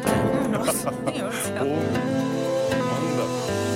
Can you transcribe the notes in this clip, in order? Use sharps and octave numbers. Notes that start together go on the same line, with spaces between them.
G1 C#2 A3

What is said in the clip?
quer. Nossa senhor do céu. Manda.